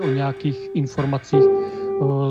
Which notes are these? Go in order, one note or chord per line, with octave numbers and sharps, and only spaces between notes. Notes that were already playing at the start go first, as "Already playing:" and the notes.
Already playing: G4
G4